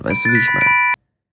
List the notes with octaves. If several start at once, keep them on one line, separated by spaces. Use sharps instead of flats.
B5 D7
F#6 A6
B6
B5
D7
B5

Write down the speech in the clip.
Weißt du, wie ich meine?